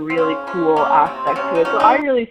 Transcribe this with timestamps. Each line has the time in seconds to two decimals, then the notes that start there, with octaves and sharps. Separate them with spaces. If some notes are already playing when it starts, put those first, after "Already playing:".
0.10 C4
0.18 C#3 C#4
0.47 F3 C#4
0.76 A#3 C#4
1.06 C3 C4
1.27 C4
1.36 C3 C#4
1.55 D#4
1.65 F3 C#4
1.80 D#4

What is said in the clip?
really cool aspect to it. So I really